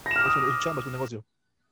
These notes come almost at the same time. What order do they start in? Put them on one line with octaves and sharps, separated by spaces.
A#6 E7 F6 D6 D#6